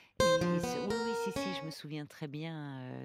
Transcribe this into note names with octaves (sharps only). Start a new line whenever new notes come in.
C5
F3
B3
A#4
C#4